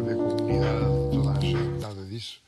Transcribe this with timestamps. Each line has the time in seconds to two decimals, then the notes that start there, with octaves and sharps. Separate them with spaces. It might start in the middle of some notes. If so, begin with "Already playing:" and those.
Already playing: A#2 D4
0.19 D4
0.49 C#2
0.81 C#2
1.12 C#3
1.42 F3